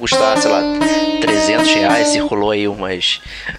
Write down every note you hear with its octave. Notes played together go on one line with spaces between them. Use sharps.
C4
D4
D#4
D#4
D#4
D4